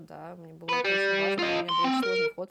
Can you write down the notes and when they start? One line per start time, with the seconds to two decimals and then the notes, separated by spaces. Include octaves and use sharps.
0.69 B3 B4
0.84 G3
1.39 F4 D#5
1.69 E2 C6
1.84 C4
2.03 A#4